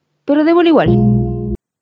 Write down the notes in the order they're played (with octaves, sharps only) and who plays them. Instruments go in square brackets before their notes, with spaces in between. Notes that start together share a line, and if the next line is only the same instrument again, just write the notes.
[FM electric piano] B1 G#3 F4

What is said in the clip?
pero démoslo igual.